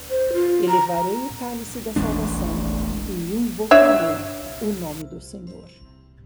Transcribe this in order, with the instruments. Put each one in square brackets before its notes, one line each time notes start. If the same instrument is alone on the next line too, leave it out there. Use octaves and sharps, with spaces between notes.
[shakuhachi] C5
F4
A#5
[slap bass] E1 A1 G#3 D4
[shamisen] D4 C#5 E5